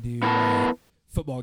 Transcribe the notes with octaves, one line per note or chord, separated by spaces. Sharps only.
B3 E4 G#4 A#4 B4 A5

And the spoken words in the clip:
do uh, football